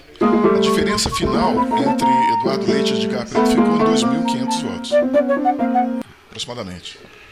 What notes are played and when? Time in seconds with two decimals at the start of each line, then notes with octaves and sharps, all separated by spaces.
0.21 G#3 A#3 D#6
0.33 G#3
0.43 G3 A3 D6
0.66 C#6
0.89 C6
1.11 C#6
1.22 G3 A3
1.26 C6
1.33 G#3 A#3
1.41 A#5
1.44 A3 B3
1.56 A#3 C4 B5
1.71 A3 B3 A#5
1.79 C#4
1.85 A#3 C4 A5
2.01 A#3 C4 A#5
2.45 G3 A3
2.68 G3 A3
3.35 A3 B3 B5
3.57 G#3 A#3 C6
3.79 A3 B3 C#6
4.02 A#3 C4 D6
4.24 A#5
4.47 A5
4.90 B3 D5
5.02 C4
5.13 B3 C#4 D5
5.28 C#5
5.36 C4 D4
5.44 F#5
5.59 A#3 C4 F5
5.74 F#5